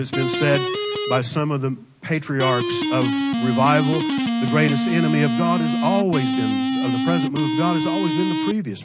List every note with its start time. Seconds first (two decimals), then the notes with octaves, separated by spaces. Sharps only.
0.13 F4
0.34 F4
0.54 F#4
0.75 G#4
0.96 G#4
2.41 F#4
2.61 F4
2.82 D#4
3.02 C#4
3.34 A#3
3.65 C4
3.93 F4
4.01 D#4
4.09 C#4
4.18 C4
4.27 A#3
4.48 A#3
4.68 A#3
6.13 C4
7.36 D#4